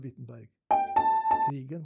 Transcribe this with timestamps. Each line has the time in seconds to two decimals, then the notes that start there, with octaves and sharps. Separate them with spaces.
0.71 G5
0.96 A5
1.31 A5